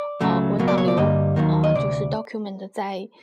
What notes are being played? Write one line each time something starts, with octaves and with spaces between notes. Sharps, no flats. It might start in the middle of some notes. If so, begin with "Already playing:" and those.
Already playing: D5
C#2 C#3 F#3 A3
C#2 B2 F#3 A#3
D5
C#5
D5
G2 D3 G3 A#3 D#5
D#2 D#3 F#3 A#3
D#5
D2 C3 D5